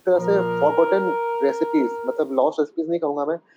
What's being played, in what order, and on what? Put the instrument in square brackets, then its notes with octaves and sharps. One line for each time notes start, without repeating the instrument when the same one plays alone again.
[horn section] A#2 F3 A#4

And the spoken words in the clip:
तरह से फॉरगॉटन रेसिपीज़ मतलब लॉस्ट रेसिपीज़ नहीं कहूँगा मैं